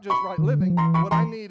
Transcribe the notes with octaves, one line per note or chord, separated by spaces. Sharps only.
B5 C#6
D#3
D3
F#3
F3
E3 A#5 C6
B5 C#6
E3 A#5 C6